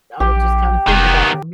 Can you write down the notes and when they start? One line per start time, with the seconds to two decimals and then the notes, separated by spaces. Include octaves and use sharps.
0.20 A#1 G4
0.87 F1 D#3 B3